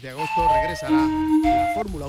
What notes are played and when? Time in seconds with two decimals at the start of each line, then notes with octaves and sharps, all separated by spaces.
0.19 A5
0.48 D#5
0.88 D#4
1.43 F5